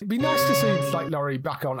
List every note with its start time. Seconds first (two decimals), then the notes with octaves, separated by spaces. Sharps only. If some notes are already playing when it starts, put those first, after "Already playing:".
0.20 C3 C#5
0.41 C#3
0.61 C#3